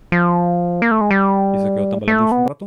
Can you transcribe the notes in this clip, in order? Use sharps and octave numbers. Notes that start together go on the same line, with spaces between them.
F3
A#3
A3
G#3
G3
A3
B3